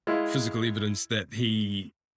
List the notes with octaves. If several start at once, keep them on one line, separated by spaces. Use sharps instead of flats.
G#3 E4 F4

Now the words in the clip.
physical evidence that he